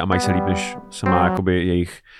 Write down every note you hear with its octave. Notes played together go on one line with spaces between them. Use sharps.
B3
G3
F#3 C4